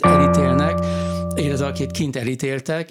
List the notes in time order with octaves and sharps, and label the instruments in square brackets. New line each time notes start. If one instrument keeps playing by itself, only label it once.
[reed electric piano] F2 F3 D5 D6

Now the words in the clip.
elítélnek, illetve akit kint elítéltek,